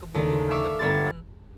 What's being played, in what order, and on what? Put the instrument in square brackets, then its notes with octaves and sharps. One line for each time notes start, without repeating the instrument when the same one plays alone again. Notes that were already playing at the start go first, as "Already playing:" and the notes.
[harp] D#2 C#3 A3 D4
E5 F5 C#6 D6 E6
G1 B3 D4 G#6 A6